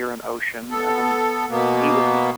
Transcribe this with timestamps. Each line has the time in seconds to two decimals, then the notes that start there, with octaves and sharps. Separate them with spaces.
0.70 B3 A4
1.49 B2 A#3 B3